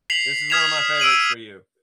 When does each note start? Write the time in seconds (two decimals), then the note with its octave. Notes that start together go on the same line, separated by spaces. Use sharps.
0.10 B6 C7 F7 F#7
0.50 D#6 F6 G#6 B6 E7 F7
1.00 E6 D7 D#7 F#7